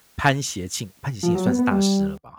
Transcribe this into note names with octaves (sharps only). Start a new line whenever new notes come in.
F3
F#3
B3
B3
G3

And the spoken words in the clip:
潘协庆，潘协庆也算是大师了吧？